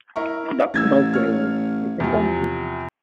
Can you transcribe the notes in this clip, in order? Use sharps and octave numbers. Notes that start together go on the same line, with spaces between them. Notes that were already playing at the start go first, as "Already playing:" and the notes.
E4 A#4 C#6
A1 E6 G#6 A6
C#5 F6
E2 C3 F3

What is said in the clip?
Não dá para se mais ser reserva. Eu concordo com você.